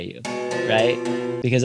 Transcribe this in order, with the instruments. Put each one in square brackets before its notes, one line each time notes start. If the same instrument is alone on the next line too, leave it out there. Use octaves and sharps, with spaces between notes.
[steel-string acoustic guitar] B2 G#3
B2 F3
B2 F3
B2 F3